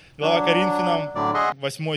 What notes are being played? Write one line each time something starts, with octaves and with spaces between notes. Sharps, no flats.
F#3 D4
A2 D3 F#3 D5
G#4 D#5 E5 F#5 C6